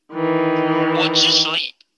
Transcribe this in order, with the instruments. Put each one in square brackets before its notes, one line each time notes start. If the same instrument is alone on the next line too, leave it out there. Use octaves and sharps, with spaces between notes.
[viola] D#3 E3